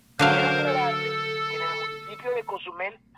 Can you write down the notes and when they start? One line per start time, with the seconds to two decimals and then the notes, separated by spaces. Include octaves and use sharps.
0.19 D3 F#3 A#4 C5 F5
0.66 A4